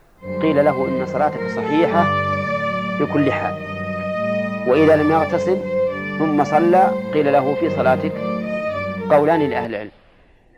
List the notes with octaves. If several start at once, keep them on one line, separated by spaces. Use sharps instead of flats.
F#2 D3 G3 C5
F#2 D#3 G3
A2 F#3 A#4
A4
G2 D3 G3 D5
A2 F#3
G2 D#3 F#3 D#5
G2 F#3 D#5
A2 G3
F#2 D3 G3 D5
G2 F#3 C5
C5
G2 D3 G3 D5
A2 G3 D5
C5
A2 G3
G2 D#3 F#3
A2 F#3 D5
D#5
G2 F#3 D5
A#4
F#2 F#3 A4